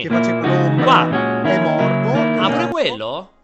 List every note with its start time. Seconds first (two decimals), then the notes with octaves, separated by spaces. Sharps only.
0.10 A#2 A#3 E4
0.44 C#3 G#3 D#4 F#4
0.77 E3 B3 D#4 F#4
1.11 A#2 G#3 C#4 F#4
1.44 D#3 A#3 C#4 E4
1.79 C#3 F#3 A#3 E4
2.13 D#3 A#3 E4
2.47 B2 A#3 C#4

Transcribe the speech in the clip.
che faceva l'ombra? Qua. È morto. Ah, pure esatto. quello?